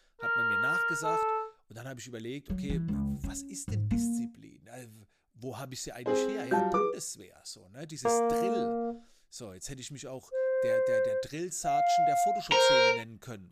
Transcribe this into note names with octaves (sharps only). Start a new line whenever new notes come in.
A#4
A4
F#3
E3
C#2
C#4
G#2
A#3
C4 G#4 C5
F#3 G3 F4 A5 G6
G#4 B4 D6
A#3
C5
F5
A#4 C5